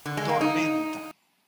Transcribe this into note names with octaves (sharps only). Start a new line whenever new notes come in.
D3
G#3
A#3
D#4